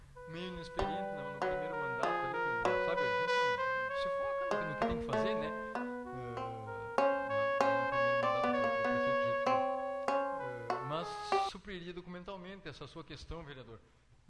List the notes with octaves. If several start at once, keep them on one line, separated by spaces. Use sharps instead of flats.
B4
G3
F#3 B4
A#4
F3 G#4
A#4
F#3 B4
B4
B4
C5
C#5
G#3 C5
A#3
A3 C#5
C5
B3 B4
F#4
C4
A#4
C#4 C5
C#5
C#4 C5
C#5
C4 D5
B3
C#5
A#3
B3
C4 C#5
C#5
C#4 C5
B4
F#4 A4
G#4
G4